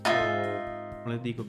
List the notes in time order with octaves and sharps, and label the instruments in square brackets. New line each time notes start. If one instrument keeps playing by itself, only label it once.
[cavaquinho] D#4 F4 E5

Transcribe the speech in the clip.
o, ¿cómo les digo?